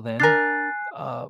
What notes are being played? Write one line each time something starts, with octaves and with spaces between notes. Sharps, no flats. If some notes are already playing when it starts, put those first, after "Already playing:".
D4 A#4 G#5 F#6 A6 C7